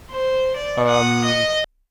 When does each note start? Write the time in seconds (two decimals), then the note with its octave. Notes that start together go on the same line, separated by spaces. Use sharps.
0.10 C5
0.56 D5
0.88 F#5 D#6
1.25 D#5